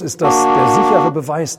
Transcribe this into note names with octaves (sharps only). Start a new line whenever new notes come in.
A#3 D4 F#4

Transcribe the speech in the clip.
ist das der sichere Beweis